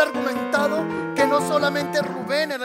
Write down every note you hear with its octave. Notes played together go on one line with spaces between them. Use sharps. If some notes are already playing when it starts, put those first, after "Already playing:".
Already playing: A#4 C5
B3 C#5
B3 C5
G#3
A#4
E3
A#4
E3
C4 A4
F3
F3
F3
F#3
F#3